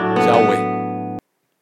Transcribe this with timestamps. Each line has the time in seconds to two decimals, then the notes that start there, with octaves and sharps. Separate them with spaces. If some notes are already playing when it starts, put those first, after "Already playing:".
Already playing: A2 F#3 A3 D4
0.16 B3
0.34 B3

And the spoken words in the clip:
Yahweh.